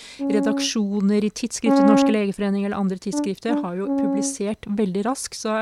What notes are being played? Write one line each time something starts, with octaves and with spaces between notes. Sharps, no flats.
C#4
C#4
D4
D4
C#4